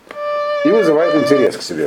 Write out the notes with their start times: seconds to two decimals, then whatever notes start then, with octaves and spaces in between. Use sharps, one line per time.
0.15 D5
0.99 D5